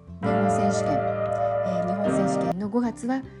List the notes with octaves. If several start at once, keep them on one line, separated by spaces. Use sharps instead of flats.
A2 G3 D4 F5
D#5
D5
F5
D#5
C3 D#3 G3 A#3 D#4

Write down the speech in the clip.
日本選手権、えー、日本選手権の5月は